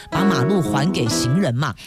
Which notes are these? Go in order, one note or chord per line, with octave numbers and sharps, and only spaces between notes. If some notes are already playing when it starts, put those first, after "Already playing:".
Already playing: G#4
F#2 E4 F#4
G#2
E2
E2 D4 E4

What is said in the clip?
把马路还给行人嘛。